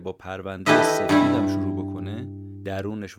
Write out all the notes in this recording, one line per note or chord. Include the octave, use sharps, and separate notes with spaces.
E4 G4 A4 B4 D#5 E5
G2 G3 E4